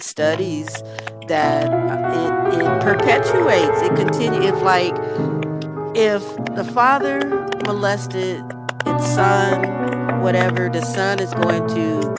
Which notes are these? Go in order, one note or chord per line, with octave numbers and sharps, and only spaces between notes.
A2 E3
B2 E4
F4
F#4
F#4
G4
A2 E3 F#4
G4
A4
G#4
A#4
A4
G#4
A4
C3 D#3
F#4
G4
G#4
A4
C3 D#3
G#4
A#2
G4
G4
B2
B2 D4
F#4
C#4
B3
B2 A#3
A2 E3 A3
A3
G3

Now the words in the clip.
studies that uh, it it perpetuates. It continue if like if the father molested its son, whatever, the son is going to